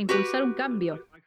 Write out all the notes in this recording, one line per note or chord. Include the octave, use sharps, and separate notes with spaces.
F#4 G4 B4